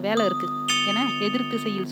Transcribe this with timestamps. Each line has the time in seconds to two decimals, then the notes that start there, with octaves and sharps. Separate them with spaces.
0.17 D#6
0.68 D#6 A6 C#7 D#7 F7 G7